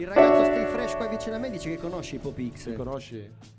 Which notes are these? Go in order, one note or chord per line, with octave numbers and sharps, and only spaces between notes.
D4 F#4 C#5 E5